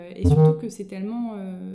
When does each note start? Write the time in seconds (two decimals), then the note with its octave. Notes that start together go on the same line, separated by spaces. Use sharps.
0.24 F2
0.29 D3
0.35 D#3